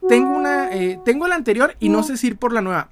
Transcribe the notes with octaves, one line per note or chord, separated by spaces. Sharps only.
F#4
D#4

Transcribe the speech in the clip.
Tengo una, eh, tengo la anterior y no sé si ir por la nueva.